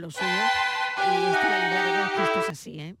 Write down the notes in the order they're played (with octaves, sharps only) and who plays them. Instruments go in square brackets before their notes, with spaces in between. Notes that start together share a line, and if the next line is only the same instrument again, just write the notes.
[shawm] B4 [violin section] G5 A5 C6
[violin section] G4 G#5 [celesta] G5 D6 F#6
[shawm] D#4 [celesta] E5 F#6 A#6 [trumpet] F#5
[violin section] G4
[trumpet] E4 [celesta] A4